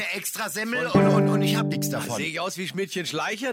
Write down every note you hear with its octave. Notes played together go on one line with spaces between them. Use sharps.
D3 G3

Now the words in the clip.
eine extra Semmel und, und, und ich hab nichts davon. Sehe ich aus wie Schmidtchen Schleicher?